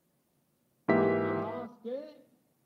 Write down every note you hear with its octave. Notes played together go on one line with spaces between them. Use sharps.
G#2 E3 A#3 G4 E5 B6